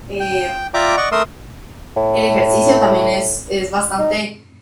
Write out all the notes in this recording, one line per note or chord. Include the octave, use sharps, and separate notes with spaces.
G5
F4 D5 E5 G5 A#5 D6
D5 D#5 F#5 C#6
A3 A#4 C6 D#6 E6
A2
D#4